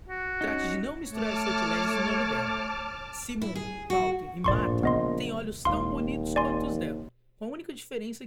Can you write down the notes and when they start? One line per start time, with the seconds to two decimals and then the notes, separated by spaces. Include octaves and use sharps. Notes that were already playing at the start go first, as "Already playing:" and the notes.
0.09 F#4
0.41 C#4 D#4
1.10 A3 C#5 A5 D6 F6
3.42 E4
3.55 G#4
3.90 F#4
4.44 A#1 F#2 A2 D5 C6 C#6
4.83 C#3 F#3 B3 D#5 C6
5.65 D#1 D#2 G#3 F5 C6
6.36 D5 G#5 C6